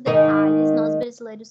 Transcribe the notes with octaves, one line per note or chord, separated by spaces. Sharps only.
G#2 D#3 D#4